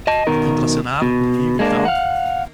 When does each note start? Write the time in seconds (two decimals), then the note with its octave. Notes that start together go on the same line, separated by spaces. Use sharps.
0.07 D#5 A5
0.27 B2 D#3 A#4
1.02 B2
1.59 G#3 A#3 D4
1.85 F5 F#5